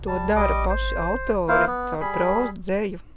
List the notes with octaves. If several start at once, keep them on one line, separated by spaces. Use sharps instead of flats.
G3 A5
G3 D#5 D6
C5
A#3 E4 F4 C5
B3
G3 G#4 B5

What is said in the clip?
to dara paši autori caur prózu, dzēju,